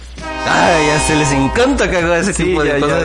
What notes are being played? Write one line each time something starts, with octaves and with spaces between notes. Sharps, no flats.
C3 D#4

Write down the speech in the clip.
Ah, ya se les encanta que haga ese Sí, tipo de ya, cosas.